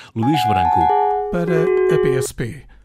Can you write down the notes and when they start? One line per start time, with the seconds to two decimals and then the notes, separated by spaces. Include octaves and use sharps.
0.23 G#5
0.34 F#5
0.45 F#5
0.56 G#5
0.65 A5
0.73 G#5
0.81 F#5
0.90 G#4
1.48 F#4
1.56 G#4
1.67 F#4
1.77 F#4
1.90 G#4